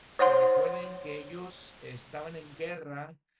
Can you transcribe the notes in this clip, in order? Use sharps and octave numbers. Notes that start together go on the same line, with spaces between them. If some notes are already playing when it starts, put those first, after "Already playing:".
C5 C#5 F#5 C6